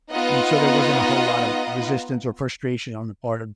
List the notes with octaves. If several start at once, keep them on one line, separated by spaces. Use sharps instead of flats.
B3 D#4 F4 D#5 F#5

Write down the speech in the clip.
And so there wasn't a whole lot of resistance or frustration on the part of